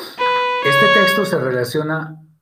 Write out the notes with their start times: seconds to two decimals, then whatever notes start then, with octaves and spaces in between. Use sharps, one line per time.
0.18 B4
0.64 C#5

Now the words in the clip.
Este texto se relaciona